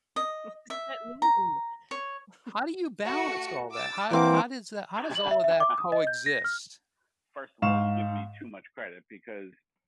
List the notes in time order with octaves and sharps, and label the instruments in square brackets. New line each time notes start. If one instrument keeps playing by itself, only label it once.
[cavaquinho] D#5
E5
A#5
C#5
[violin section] A3 F#4 C#7
D6 E6 A6
[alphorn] E3 [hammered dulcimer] A#3 C4 F#5 [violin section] D6
[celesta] F#7
E5
E5
D6
D#6
D#5
G6
A#6
F6
[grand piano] G#2 F5 C#6 E7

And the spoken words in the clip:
What does that mean? how do you balance all that? How, how does that, how does all of that coexist? First of all, you're giving me too much credit because